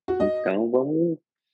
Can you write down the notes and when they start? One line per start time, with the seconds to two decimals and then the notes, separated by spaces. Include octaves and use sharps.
0.08 F#4
0.20 D#5